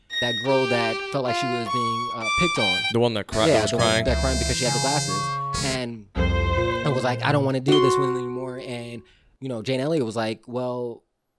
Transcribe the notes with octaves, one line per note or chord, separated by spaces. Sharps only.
A#6
G4
F4
C#6
D6
G5
F2 B3 E5
F#2 B2 F#3 G#5
C#2 E3 C5
C#3 G#5
C#6
E1 C#2 C#4
C2 F2 C5
A#2
F#4 C6